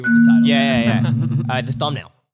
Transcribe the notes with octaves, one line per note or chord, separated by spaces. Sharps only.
D#3 A#3 F#6
A#2 C#3 A3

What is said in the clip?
with the title. yeah yeah yeah uh, the thumbnail.